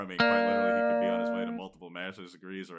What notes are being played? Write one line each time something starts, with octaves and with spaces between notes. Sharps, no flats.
A#3 D5